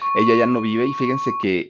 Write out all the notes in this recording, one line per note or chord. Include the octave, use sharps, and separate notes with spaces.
C#6